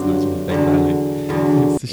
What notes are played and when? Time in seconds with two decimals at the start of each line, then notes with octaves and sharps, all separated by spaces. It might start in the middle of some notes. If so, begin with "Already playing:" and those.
Already playing: G2 D3 F#3 C5
0.49 E2 D3 F#3
1.29 E2 D3 F#3